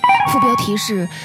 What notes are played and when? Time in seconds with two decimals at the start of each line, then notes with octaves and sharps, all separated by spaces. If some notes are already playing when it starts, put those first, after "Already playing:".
0.04 B5
0.09 G5
0.15 A#5
0.20 G#5
0.25 C#6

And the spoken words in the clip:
副标题是